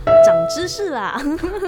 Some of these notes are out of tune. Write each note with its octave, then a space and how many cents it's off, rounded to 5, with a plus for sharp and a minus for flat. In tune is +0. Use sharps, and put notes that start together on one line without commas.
E5 +0